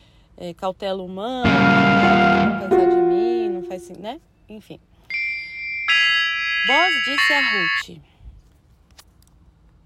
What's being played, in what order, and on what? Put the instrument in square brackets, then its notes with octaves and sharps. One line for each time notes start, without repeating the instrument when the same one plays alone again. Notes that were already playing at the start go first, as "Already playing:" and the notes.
[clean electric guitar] F#2 A#2 C#3 [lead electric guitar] G3 A#3 [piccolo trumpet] F5
[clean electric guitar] E2 F4 F#5
[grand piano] F4 F#4
[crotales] C7 D7
E6 G#6 B6 C7 D#7 F7
C#7 F7 F#7
C#6 A6 A#6 C7 F#7